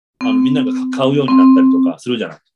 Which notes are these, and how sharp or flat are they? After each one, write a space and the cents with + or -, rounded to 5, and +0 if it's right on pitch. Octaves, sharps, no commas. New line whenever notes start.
C4 -30
C4 +10